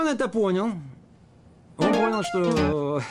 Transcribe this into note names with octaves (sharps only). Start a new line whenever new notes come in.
A#3 C4 D4 D5 D#5
A3 F4 A#4 F5 G#5
F6
F5
A#3 A#4
E2 F#3 C#4 D4 G5 D#7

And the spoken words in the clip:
он это понял, он понял, что